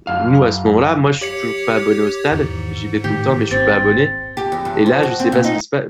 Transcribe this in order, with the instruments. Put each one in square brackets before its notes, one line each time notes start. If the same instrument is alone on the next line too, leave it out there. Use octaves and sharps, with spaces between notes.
[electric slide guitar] F#2 F5
[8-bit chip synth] G4 C#5 [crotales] C#7 F#7
[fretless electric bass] E2 D#3 E3 [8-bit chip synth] G#2
[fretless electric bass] A2 D#3 [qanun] G4
[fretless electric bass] G#1 A#2 [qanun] C4 [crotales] A6
[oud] G4
E2
G2
F3
F#4
C4
A#2
D#4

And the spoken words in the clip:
nous, à ce moment-là, moi, je suis toujours pas abonné au stade. J'y vais tout le temps, mais je suis pas abonné. Et là, je sais pas ce qui se passe.